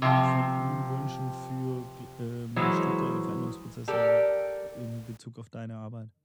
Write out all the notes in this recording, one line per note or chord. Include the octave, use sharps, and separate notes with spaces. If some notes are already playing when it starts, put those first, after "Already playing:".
C3 F3
E3 F#3 G#3 C5 C#5
G4 A4 A#4 D5